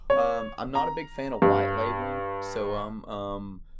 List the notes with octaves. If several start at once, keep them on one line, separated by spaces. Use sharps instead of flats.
C#5
A#5
G2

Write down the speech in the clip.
um, I'm not a big fan of white labeling. So um, um,